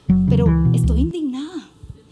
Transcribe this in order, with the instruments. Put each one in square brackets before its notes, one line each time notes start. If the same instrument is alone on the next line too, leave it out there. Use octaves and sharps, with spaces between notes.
[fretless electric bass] F#1 F#3
E2 C#3
C#2 E3
B2
C#2